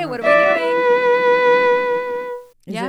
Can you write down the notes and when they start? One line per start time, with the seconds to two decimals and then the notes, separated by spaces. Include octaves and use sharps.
0.23 D5 E5
0.62 B4